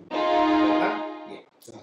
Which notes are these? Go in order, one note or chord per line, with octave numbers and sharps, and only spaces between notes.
D#4 F4 G#4